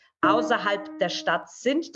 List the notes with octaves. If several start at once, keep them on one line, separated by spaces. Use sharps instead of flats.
D#4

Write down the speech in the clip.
außerhalb der Stadt sind.